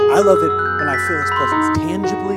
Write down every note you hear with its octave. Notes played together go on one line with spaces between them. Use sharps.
E6
E6
E6
F#6
G6
A6
B6
G6
E6
B5
C6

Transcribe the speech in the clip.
I love it when I feel His presence tangibly.